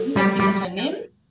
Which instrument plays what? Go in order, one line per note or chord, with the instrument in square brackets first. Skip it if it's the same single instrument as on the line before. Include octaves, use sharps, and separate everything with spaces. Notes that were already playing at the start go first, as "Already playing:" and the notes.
Already playing: [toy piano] A4
[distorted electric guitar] G3
G3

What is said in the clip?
Sind das die Unternehmen ja.